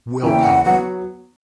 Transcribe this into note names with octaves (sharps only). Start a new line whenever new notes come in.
E2 C#3 E3 A#3 G5
F#5
F#3 B3 F#5